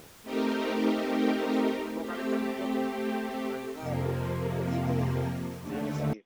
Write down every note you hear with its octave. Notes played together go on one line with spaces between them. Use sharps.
A3 C4 D#4 G4 A#4
A3 C4 G4
F2 C3 F3 A#3
D#2 D3 A3